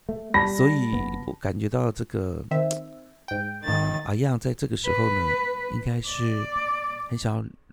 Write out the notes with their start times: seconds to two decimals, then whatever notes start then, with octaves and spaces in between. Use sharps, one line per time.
0.09 A3
0.34 G3 A5 B5 A#6
0.93 F#1 B3
2.51 D#3 C4 E5
3.28 G#2 G5
3.63 D#3 A6
4.86 B4
6.08 D5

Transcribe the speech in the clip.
所以我感觉到这个啊阿样在这个时候呢，应该是很想要。